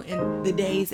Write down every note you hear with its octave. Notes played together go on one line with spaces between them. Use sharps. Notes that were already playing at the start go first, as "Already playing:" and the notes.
D#5
D#2 D#3 G#3 C5
D#3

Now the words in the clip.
and the days